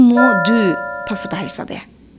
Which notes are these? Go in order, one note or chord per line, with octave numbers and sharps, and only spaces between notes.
C#5 D5 F5 B5 F6 A6